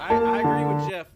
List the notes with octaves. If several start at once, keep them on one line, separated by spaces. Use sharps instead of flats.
A#3 A5
D3